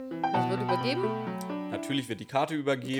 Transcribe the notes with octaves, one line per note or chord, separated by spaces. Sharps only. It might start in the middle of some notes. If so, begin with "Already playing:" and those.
Already playing: C4
E3
G5
B2 F#5 A5
B2
G5 B5
B2
A3
F#3
D4
E4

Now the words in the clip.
Was wird übergeben? Natürlich wird die Karte übergeben.